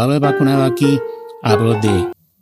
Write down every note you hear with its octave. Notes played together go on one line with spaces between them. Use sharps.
D4 G4 G5
F4 G4
A4 A#4
G#4 B4 C#5 G5
F#5 A5
F4 B4 F#5 G5